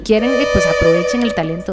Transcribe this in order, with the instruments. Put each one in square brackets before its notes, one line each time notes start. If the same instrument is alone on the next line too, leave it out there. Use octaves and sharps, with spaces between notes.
[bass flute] B4 [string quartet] D5 D#5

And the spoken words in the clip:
quieren, eh, pues aprovechen el talento